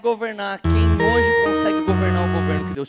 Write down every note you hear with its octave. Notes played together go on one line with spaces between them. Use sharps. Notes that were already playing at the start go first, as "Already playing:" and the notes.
E2
A#4
D#4
F#2